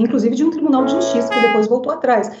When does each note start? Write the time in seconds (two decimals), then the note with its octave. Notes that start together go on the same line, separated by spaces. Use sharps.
0.78 A2 E3 C#4
1.31 G#4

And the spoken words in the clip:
inclusive de um Tribunal de Justiça que depois voltou atrás.